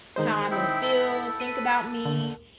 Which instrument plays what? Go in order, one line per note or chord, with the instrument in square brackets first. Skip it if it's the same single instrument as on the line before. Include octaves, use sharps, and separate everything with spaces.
[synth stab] D#3 G#3 C5
[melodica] C4 D#4 G5 [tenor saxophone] E4
[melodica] A4
[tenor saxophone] B4 [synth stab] D#7
[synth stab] D3 [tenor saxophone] A3